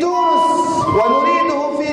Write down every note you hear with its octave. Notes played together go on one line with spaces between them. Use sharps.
B5
D6
C6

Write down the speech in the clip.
تونس ونريده في